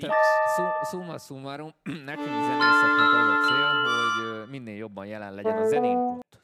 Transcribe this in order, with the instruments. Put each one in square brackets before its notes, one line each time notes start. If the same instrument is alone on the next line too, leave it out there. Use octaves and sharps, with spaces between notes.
[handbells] D#5 A5 D6 A6 A#6
[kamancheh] D4 A4
[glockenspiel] C6 F6 A6
E6 F6
F6 F#7
[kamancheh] D6
[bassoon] A3
B3